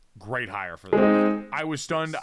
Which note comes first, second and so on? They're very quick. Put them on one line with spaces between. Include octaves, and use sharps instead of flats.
G#3 C4 D#4